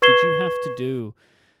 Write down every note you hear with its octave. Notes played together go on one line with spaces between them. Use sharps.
B4 C#6 G#6 C7 E7 G7